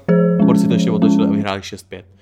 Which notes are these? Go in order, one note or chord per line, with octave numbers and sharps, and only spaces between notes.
F3 G#4 C5
G#3 C#4
F3
G#3 C#4